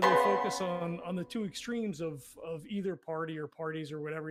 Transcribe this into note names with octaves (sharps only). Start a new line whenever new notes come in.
C#3 B3 C6